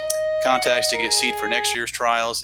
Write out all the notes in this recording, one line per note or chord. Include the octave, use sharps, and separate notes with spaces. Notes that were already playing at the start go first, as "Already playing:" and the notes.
Already playing: D#5
F#5
D#5
A#4
G#4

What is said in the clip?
contacts to get seed for next year's trials.